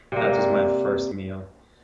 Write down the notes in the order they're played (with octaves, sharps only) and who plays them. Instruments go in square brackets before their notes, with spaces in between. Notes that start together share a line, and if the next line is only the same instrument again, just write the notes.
[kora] C3 A#3 [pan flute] D5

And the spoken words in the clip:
That was my first meal.